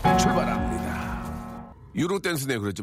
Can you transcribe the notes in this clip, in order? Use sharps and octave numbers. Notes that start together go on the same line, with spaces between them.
D#1 A#2 F#3 F#5 G#5